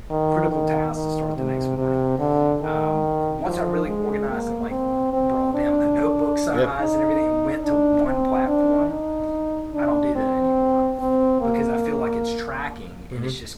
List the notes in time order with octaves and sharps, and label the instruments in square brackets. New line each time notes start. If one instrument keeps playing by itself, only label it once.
[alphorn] D#3
D#3
D#3
C3
C3
D3
D#3
F3
G#3
A#3
C4
C4
D4
D#4
D4
C4
D4
D#4
D4
C4
C4
A#3